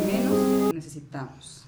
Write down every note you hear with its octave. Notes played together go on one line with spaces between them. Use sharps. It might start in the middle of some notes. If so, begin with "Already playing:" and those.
Already playing: G3 G#3 D#4
C4
C4 G#4